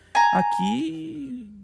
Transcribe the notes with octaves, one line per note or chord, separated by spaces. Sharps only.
G#5 A#5